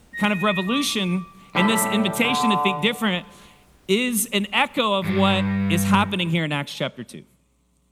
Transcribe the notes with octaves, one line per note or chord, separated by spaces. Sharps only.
A#6
D#7
D6
A2 G3 A4 B5
D3
G2